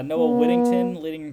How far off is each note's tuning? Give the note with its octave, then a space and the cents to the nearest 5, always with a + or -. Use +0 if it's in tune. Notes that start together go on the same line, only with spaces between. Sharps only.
B3 -40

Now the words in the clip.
Noah Whittington, leading